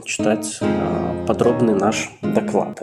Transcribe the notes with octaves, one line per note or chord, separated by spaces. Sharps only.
A3 D#4
F2 F3 G#3 D#4
D#2 A#2 D#4 C#5
G#3 F4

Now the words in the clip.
читать подробный наш доклад.